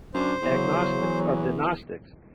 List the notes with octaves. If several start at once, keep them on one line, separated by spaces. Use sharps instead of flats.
F#2 D4 C5
E2 C#3 F#3
E3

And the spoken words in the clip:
agnostics, of the Gnostics.